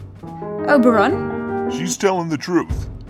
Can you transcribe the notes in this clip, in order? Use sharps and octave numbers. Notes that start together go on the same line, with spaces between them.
E3
G#3
D#4
D#4
G4
A#3
A#3
G4
B3